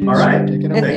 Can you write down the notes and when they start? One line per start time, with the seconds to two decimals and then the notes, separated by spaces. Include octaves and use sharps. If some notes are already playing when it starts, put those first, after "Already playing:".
0.02 G3
0.10 B3
0.17 D3
0.25 G3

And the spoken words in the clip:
you. All sir. right. Take it and, away.